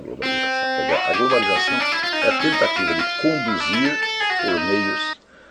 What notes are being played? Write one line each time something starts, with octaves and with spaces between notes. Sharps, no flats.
C4
F#4
G4
G#4
G#4
F#4
C#4
D4
E4
F4
D#4
C#4
C4
C#4
D#4
E4
F4
E4
F4
E4
D4
E4
A4
A4
G#4
F#4
F4
E4
D#4